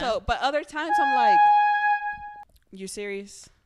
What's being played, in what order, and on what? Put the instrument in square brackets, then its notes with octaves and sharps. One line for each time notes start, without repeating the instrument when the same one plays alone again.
[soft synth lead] G#5